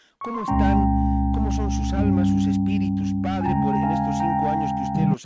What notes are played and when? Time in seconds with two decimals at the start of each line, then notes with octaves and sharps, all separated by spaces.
0.21 C#6
0.34 C6
0.48 C2 A#2 G#3 C#4 G5 A#5
1.97 G2 G3 C#4
3.41 G#5
3.46 D#2 C#3 G#3 C#4 G5 A#5
3.73 A#5
3.83 F5 G#5
4.20 G5 A#5
4.95 C3 D#3 G3